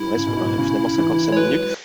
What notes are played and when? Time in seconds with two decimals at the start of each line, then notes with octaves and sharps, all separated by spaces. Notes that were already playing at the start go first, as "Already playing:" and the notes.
Already playing: E4
0.17 C#3
0.27 B2
0.37 G#2
0.45 B2
0.57 C#3
0.98 E3
1.28 G#3
1.32 C#5
1.37 F#3 B4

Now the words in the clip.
nous reste finalement 55 minutes.